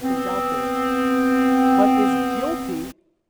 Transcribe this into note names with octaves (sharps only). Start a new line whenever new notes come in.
B3 C4